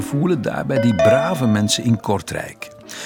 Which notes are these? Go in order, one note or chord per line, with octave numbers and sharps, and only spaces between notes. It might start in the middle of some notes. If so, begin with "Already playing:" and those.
Already playing: A#3 C#4
C#5
E5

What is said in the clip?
voelen daar bij die brave mensen in Kortrijk.